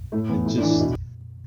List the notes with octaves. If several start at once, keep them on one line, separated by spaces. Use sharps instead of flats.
A2 A3
E3 B3
A2 E4
D4
E3
E4
B2